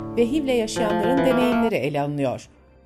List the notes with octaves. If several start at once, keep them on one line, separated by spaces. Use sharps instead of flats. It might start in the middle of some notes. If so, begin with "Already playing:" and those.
Already playing: A2 D3
F3
F3
F3
E3
A#3
A3
A#3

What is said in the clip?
ve HIV'le yaşayanların deneyimleri ele alınıyor.